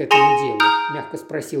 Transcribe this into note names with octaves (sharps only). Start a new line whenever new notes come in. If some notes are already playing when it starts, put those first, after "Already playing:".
G#4 G#5 C6 A#6 C#7 E7
A#5 D#6 F6 G6 D7